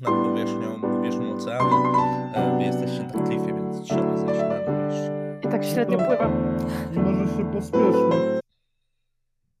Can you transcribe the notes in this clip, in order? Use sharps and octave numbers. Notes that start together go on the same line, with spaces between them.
A2 G3 B3 D4 C6
A2 G3 B3 D4
C3 F#3 B3 D4 C6
B5
C6
B5
A5
C3 F#3 B3 D4 F#5
D3 F#3 A3 E4
D3 F#3 A3 E4 E5
D5
E5
D5
D3 G3 D4
D3 G3 D4
E5
D5
E2 D3 A3 C5
E2 D3 A3
A2 F#3 A3 C4 B4
A4
B4
C5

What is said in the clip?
nad powierzchnią, powierzchnią oceanu. E, Wy jesteście na klifie, więc trzeba zejść na dół jeszcze. Ja tak średnio to- pływam. Może się pospieszmy.